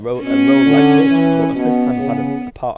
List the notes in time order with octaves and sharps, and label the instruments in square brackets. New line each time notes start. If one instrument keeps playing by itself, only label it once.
[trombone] B2 [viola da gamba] C#4
[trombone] D3
E3
[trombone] B2 [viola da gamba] B3
[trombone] C#3